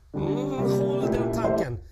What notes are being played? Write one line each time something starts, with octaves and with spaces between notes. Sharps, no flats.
D3 G3 D4
C3 G3 A#3
A#2 A3 E4 G4
E3 A3 E4 G4 C5